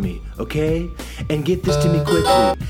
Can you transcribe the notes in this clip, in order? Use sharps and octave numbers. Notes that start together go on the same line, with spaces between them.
D3
G#3 F5
F#3 D#4 E4 G4 B4